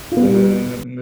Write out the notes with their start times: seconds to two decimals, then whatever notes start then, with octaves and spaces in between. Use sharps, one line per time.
0.12 F4
0.17 B3
0.22 G3